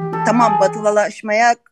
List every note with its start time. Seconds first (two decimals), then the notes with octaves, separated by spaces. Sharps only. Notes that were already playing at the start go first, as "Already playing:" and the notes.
Already playing: E3 G4
0.13 A4
0.41 G#4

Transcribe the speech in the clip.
tamam batılaşmaya